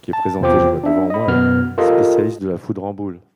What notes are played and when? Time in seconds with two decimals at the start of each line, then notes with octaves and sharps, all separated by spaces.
0.13 A5
0.40 E2 C3 F4 C5 G5 D6
0.84 D4 E5
1.10 D#5 B5
1.28 F#2 B2 B3 F6
1.78 F4 G4 A4 A#4 D#5